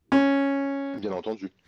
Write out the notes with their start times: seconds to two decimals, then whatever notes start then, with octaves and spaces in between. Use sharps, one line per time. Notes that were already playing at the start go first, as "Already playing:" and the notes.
0.12 C#4